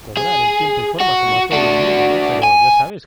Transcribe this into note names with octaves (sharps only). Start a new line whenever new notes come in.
G#4
F#4
D4 F#4
G#5